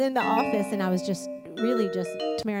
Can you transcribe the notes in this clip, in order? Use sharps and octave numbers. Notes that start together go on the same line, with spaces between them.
G3 C#4 A4 E5 F5 G#5
C4 D5
F#4 A#4 E5 E6
A#4
A#4 D#5
D#4 A#4 D#5 F5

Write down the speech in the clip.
in the office and I was just really just, Tamara